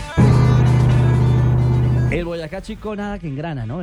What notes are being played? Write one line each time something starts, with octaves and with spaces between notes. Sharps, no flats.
D2 B2 D#3 G#3